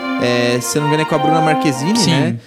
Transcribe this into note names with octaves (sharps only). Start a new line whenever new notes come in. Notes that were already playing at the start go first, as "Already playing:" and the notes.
Already playing: C4 F4 D5
A#3 F4
A#5
C4 F4 G5
A#3 D4 G4 A#5